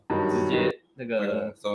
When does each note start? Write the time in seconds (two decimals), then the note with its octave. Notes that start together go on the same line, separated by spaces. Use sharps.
0.10 G2 D#3 F#3
0.52 D#3 F#3